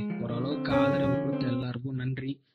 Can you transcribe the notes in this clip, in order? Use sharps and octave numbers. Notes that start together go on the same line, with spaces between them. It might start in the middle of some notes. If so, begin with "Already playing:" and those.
Already playing: G#3
F3
D3
C4
D3 C#4
F3
D3
C4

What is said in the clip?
ஓரளவுக்கு ஆதரவு கொடுத்த எல்லாருக்கும் நன்றி.